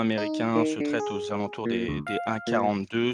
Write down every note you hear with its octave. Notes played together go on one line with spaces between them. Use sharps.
D#4
D#3
D3
G#4
A#2
D2
F5
A#2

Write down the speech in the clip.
américain se traite aux alentours des, des 1,42,